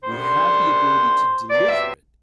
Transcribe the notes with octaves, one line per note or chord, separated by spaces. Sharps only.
F#2 D3 G3 B3 C5
C3 F#3 B3 D5
E5